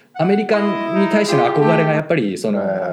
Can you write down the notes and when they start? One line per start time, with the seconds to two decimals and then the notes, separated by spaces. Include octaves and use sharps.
0.15 F#5
0.54 E4 D#5 C6
0.95 D#4
1.29 F4 G4 G#4
1.60 A3 G4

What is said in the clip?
アメリカに対しての憧れがやっぱりその